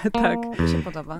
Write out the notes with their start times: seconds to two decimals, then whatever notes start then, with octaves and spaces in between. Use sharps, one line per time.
0.15 A#3
0.59 E2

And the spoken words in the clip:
tak. Mi się podoba.